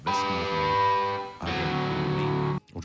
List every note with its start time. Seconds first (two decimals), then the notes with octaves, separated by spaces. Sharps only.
0.07 G4 B4
1.46 D2 F#3